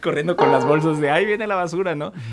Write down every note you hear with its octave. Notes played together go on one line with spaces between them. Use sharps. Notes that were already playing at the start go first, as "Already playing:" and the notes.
G#4 A#4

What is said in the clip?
corriendo con las bolsas de ahí viene la basura, ¿no?